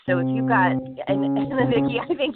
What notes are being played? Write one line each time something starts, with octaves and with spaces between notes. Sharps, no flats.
C3 C4
C#3 C#4
C3 C4
C#3 C#4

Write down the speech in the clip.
So if you've got and, and Vicki, I think